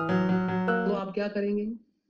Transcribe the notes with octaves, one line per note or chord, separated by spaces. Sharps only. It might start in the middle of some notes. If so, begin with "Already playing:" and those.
Already playing: E3 D#6 F6
F#3
F#3
F#3
A#3 E6 F#6